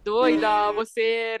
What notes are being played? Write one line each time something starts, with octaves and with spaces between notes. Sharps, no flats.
G#3 D#4
G3
F#3 G#3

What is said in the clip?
doida, você